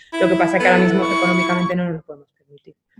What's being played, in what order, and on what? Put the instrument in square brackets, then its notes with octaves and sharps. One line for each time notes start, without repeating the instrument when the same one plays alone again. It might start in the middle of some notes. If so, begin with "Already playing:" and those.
[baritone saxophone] E4
[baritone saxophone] B3 [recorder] A4
[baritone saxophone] E4
[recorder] C#6